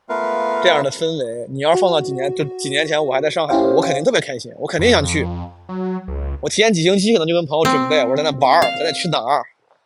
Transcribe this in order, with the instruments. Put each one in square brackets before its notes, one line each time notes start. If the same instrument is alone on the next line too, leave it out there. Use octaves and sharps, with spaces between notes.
[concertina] A3 B3 F4 A#4 B4 F5
[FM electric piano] F#4
C#4 E4 G4 C5 F5
[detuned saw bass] F2
F#3
C#2
[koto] C4
F5